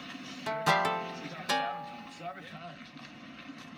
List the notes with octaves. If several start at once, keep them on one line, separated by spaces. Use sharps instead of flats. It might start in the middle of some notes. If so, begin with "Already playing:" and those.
A3
F3 G3 G4 C5 E5 F5
A4
A#4 C#5 D5 G5 G#5